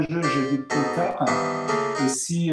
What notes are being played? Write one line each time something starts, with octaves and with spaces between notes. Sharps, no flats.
F4 G4 C5 D5
G#2 B2 D#4 A4 D#5
G2 D#3 E3 B3 C5 F#5
C#3 A3 A#3 F4 G#4
D#4 G#4 A#4 F#5